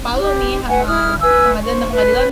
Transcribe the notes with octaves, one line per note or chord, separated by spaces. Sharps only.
G4
B4 F#5 G#5
E4 D#6 F6
B4 G#5 E6
C5 C#6
B4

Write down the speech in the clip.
palu nih sama pengadilan dan pengadilan